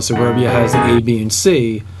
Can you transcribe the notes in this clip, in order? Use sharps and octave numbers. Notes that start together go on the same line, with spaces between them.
G#2 F#5
F2 C3 B3
F#2 B2 G#4